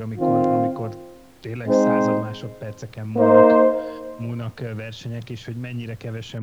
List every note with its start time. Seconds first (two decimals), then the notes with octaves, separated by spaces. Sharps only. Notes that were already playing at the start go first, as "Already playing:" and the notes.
0.16 D#3 C4 F4
1.66 G#3 C4 D#4 C5
3.16 A#3 D#4 C5